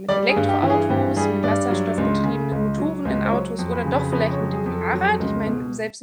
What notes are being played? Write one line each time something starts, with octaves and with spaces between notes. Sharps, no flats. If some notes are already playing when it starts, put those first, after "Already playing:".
G3 D5
G#4
G2
G4
E3
G#4
G2 G4
G3 G#4
G2 D5
F#3
C#2
C#3
C#2
F#3
C#2
C5
F#3 C#5
F2
B4
C#3
B4
F2 B4
C#5
F#3
G#4
F2
A4
F#3
C#2
B2